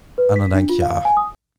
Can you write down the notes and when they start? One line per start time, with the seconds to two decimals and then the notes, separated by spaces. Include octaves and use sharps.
0.18 B4
0.36 B6
0.54 D4
0.69 F4
0.82 F5
1.05 G#5
1.17 D#6